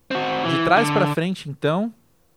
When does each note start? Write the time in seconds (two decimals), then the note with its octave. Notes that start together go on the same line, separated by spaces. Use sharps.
0.11 C4 F#4
0.44 E3
0.76 D3